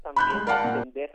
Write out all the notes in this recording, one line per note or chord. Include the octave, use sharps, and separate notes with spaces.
B5 F#6 G6
G#3 F#6
A#4 D5 F5 F#5 A5
A#2